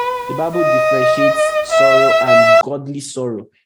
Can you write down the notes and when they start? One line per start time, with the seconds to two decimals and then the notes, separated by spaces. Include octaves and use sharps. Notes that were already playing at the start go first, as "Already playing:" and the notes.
Already playing: B4
0.57 D#5
1.71 E5
2.28 E5